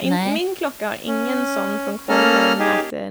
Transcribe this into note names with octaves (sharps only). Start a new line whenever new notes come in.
C#4
A#3 C#4 A4 A#5 F6
D#4 G4 G#4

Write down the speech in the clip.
Nej. Min klocka har ingen sån funktion när den mäter